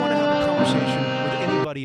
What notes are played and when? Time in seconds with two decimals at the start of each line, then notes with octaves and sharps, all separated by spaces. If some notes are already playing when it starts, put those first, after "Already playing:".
Already playing: C2 C3 D#3 D4
0.30 C4
0.44 D4
0.57 C2 C3 D#3 C4 D#4
1.47 C3 D#3 D#4 G4